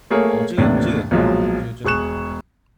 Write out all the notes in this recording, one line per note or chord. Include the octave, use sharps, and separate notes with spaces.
A3 A#3 G#4 A#4 C#5
D#2 A2 C3 E3 B3 D4
B1 A#2 F3 F#3 G#3
E1 G#4 C#6 F#6 E7